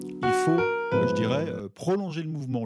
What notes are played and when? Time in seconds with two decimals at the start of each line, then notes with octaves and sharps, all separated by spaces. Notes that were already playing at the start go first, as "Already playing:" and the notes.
Already playing: D3 F#3 B3
0.23 F#4
0.58 A#4
0.92 G#2 F3 G#3 B3 B4